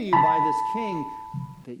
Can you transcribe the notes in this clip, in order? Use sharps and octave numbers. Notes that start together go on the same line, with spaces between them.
A5 B5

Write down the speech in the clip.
you by this king that